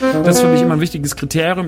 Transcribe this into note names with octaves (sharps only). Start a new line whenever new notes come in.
C4
D#3
F3
B3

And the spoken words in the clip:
Das ist für mich immer ein wichtiges Kriterium.